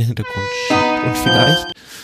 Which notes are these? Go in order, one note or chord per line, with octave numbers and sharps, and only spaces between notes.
B4
B3 D#4
F3 G6